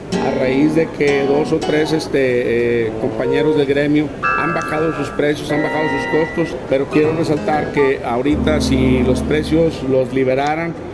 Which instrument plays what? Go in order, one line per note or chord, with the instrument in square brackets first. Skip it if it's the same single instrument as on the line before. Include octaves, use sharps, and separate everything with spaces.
[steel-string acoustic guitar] G#3 A#3 C#4 G4 A4
G#3 B3 G4 C#5 F#5
E3 E4 F#4 G#4 F#5
[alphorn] A2
A#4
[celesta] D6 E6 F6 G6 G#6 E7
[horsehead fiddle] C4 A#4 [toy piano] D5 [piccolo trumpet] A#5 [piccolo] B6
[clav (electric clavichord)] B1 F#4 D#5 [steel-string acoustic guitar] C#4 D4 [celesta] G4 D#7 E7
[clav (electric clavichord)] A#1 E3 F#3 [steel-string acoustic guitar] C#3 E4 F#5
[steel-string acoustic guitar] G#3 C5
[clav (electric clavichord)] A1 D2 [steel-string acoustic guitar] B3 D4 G#4 [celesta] G#6
[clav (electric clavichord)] G2 [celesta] A5 D6
[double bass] D2 C3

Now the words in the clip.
a raíz de que dos o tres este, eh, compañeros del gremio han bajado sus precios, han bajado sus costos, pero quiero resaltar que ahorita si los precios los liberaran,